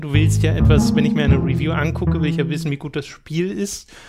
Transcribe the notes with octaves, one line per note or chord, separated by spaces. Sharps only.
G#1
G#1 C#2 A2
G#3 A#3
E2 B2 E3 F3
E3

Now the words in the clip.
Du willst ja etwas, wenn ich mir eine Review angucke, will ich ja wissen, wie gut das Spiel ist